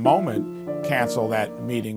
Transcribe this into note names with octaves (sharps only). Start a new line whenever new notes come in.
F3 E5
F3
D3 D5
D5
A#3 D5